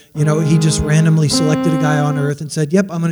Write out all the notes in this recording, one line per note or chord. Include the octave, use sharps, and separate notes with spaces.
D#3 G#3
C4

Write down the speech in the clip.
you know, he just randomly selected a guy on earth and said, yep, I'm going